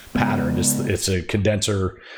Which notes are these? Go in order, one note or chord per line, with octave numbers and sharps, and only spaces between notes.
C#3 G#3 B3